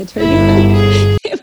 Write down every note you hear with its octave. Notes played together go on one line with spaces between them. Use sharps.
G1 E4
G#4